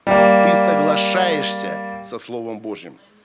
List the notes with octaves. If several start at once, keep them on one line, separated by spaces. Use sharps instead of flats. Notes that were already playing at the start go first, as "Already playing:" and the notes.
G3 A#3